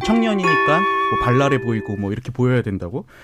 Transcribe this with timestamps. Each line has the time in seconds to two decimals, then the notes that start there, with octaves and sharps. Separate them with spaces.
0.01 F4 F#4 G5
0.44 E4 G4 A5 C#6 A6 D#7